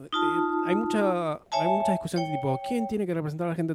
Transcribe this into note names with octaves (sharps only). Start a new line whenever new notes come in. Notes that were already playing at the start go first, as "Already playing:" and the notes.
D#4 F4 A5
C#5 E5 G#5 A5
C#5 G5